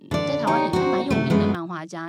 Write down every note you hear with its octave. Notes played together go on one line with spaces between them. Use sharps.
D3 D5
D#4 G4 C#5
C4 F#4
C3 A3
F#2 G#3 B3